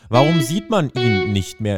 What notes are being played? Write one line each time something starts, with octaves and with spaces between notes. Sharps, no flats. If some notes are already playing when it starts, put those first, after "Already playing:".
E4
F#4